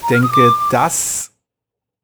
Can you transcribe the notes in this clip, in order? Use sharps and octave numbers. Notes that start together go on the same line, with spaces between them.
A#5
F6
D#6
D6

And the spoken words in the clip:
denke, das,